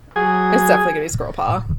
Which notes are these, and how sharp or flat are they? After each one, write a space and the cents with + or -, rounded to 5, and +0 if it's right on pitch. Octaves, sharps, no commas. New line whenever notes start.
F#3 +0 G#4 +0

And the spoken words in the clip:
It's definitely gonna be Squirrel Paw.